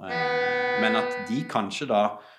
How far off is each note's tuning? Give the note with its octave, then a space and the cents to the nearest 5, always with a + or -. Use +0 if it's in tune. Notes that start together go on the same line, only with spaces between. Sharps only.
B3 +0 G5 -45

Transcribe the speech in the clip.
Eh, Men at de kanskje da